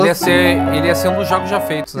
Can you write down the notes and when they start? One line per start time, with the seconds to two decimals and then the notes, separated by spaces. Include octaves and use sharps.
0.23 F#2 C#3 F#3 F#5 A5
0.44 E5 G#5
0.59 F#5
0.66 C#5 E5
0.87 C#5 E5
1.09 D#5 F#5
1.30 F#5 A5
1.52 D#5 F#5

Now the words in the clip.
Ele ia, ser, ele ia ser um dos jogos já feitos, né?